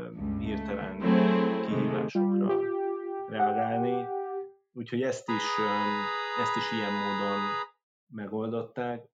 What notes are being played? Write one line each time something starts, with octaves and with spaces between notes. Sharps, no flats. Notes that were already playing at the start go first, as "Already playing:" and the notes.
C#2 G2
A3
F#3 A3 C4 E4 G#4 C5
C3 D#3 G#3 A3
G3 F4
G4
F#5
G#4 B4 A#5 B5 D#6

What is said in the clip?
hirtelen kihívásokra reagálni, úgyhogy ezt is, ezt is ilyen módon megoldották.